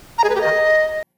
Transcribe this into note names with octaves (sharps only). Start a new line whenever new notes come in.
A#5
G#4
B4
G4
D#5